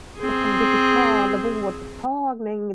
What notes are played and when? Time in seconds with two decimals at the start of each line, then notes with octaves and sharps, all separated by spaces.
0.18 C4 G#4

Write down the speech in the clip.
liksom, digital vårdmottagning